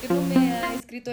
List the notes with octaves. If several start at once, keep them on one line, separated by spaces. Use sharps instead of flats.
F3
C4
F4